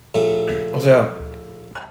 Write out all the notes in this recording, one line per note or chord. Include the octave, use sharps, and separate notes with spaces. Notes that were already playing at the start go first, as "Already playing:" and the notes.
A#1 A2 A3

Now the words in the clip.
O sea,